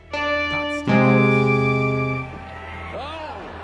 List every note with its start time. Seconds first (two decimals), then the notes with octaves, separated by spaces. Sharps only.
0.13 D4 D5
0.87 C3 G#3 C4 D6